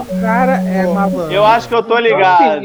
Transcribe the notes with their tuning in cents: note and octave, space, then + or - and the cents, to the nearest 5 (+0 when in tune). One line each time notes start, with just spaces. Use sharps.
F#3 +0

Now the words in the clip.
o cara é malandro. Eu acho que eu tô ligado.